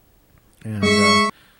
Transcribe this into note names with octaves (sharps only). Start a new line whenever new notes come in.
G#3 E5 C#6